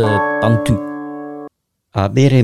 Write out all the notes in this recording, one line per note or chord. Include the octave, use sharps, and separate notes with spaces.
D3 C#5